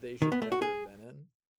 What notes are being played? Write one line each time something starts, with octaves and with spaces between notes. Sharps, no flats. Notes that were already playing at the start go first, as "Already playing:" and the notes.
D#3
B3
A3
F#4
G#4